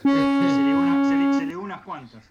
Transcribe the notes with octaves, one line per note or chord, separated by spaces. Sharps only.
C#4